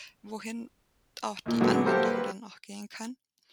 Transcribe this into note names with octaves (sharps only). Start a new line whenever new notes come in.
D#2 A#2
D3 F#3 G#3 B3
A#3 G4 A4 A#4 C5
B4